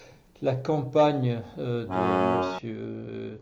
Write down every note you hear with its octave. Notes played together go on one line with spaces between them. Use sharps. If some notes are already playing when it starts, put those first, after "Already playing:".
F#2 C#4